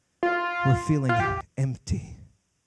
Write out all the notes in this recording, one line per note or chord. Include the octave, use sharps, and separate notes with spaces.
F4
F4
G4